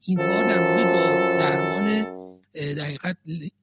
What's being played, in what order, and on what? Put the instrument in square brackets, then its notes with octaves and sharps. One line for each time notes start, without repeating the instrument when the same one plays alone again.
[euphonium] F#2 [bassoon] F3 [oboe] A4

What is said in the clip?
این بار در مورد دارو درمان در حقیقت